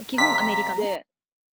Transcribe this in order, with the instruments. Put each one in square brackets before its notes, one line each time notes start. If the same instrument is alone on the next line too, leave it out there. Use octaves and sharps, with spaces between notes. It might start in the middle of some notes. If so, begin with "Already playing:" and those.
[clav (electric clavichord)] F2 C3 [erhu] A#5 [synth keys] B6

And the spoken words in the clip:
基本アメリカの？で、